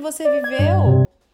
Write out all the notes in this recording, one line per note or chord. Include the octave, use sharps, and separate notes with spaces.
D5
G#6
G2
C3